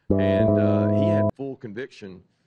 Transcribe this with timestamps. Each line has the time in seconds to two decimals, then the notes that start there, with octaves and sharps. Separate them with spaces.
0.10 G2 E3
0.40 A2
0.48 G#2 B3
0.85 E4